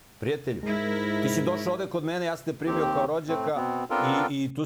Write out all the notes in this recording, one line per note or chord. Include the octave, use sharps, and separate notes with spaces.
G#2 G#3 E4 A#4
D#2 D#3 C4 G4
A2 A3 C4
B2 B3 C4
B3 C4 D4 F4 A4 A#4